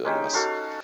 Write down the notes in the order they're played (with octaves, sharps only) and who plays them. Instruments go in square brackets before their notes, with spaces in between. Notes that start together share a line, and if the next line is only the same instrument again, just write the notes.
[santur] G#3 C#4 D#4 G4
F#4 A4 F5 C#6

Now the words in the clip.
irgendwas,